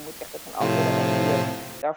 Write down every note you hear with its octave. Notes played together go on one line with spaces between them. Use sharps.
A2 C3 F3